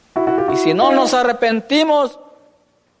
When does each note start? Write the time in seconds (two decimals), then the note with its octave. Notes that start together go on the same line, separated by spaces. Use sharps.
0.16 E4 F#4
0.27 E4 F#4
0.38 F4 G4
0.48 E4 F#4
0.81 D#4 F4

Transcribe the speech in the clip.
Y si no nos arrepentimos,